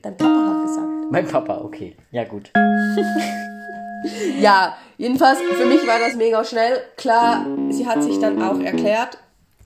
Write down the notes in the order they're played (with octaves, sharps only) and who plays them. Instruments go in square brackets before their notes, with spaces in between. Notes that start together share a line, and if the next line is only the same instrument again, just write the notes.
[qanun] D#4 F5
[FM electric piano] G#3 F5 G#6
[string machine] F4 C#5
C7 C#7
[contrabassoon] G1
C#3
C#2
D3
G2
A2
F#2
E2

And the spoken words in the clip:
dein Papa hat gesagt. Mein Papa, okay. Ja, gut. Ja, jedenfalls, für mich war das mega schnell. Klar, sie hat sich dann auch erklärt.